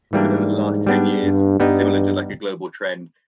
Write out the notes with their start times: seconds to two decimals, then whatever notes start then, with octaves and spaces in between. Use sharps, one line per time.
0.12 G#2 E3 G3 A#3 D4
0.87 G3 B3 D4
1.23 G2
1.60 G2 G3 B3 D#4